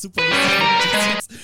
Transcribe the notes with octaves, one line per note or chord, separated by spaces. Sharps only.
B4
G3 C#4
G3
A#4 A#5
B4
G#3